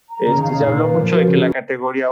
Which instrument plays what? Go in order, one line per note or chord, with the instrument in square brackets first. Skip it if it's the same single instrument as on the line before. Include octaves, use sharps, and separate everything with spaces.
[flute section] A#5
[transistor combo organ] C#3 [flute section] G#4
[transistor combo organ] D#3
[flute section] F5
[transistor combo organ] C#3
[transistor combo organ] A#2 [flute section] D#4
[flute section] B4
[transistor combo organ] F3 [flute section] A#4
[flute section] F#4
[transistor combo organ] C#3 [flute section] F#4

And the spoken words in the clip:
este, se habló mucho de que la categoría